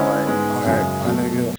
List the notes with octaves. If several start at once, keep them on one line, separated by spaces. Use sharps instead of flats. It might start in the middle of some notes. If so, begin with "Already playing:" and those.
Already playing: D3 G#3 C#4 E4
G#2 G#3 B3
F#2 C#3 G#3
B2 F#3 A3